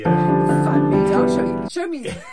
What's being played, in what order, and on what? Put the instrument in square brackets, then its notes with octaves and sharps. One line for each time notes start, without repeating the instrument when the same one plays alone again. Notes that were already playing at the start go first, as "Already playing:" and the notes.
[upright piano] D3 [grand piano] F3
[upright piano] G3 D4
D3
G3 D4
[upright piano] E2 [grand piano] G3
[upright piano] B2 B3 E4
E2